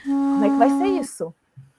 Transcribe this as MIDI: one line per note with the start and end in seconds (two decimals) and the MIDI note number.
0.06 1.03 61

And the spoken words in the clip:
como é que vai ser isso?